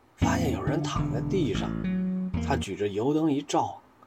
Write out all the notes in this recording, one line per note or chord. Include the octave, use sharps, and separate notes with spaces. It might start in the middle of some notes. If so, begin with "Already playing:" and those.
E2 A2 B3 C#4
D3
E1 D3
A1
F#3
E2 A#3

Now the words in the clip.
发现有人躺在地上。他举着油灯一照，